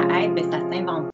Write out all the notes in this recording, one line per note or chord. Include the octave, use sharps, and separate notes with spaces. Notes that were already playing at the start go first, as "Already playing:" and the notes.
Already playing: C3 F3 G#3 C#4 F4